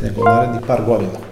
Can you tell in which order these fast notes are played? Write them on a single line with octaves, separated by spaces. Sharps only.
A#4 C6 F5